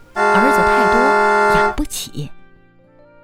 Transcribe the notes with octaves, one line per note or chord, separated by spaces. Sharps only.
G#3 F#4 F5 A5